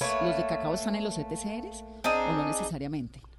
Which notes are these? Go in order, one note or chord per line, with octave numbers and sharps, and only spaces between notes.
A3 A#3 B4 C#5
C4 D4 D#4 G#4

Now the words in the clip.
los de cacao están en los ETCRs o no necesariamente?